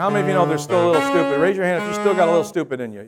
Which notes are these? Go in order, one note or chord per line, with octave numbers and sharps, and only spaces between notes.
D3
A#2
C#4
G#3